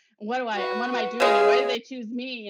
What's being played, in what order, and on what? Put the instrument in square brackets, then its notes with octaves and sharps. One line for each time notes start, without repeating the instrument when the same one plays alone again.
[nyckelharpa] F#4 B4
[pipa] C#3 G#3 [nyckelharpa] G#4